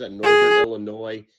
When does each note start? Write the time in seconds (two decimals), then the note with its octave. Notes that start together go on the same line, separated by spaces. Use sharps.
0.23 G#4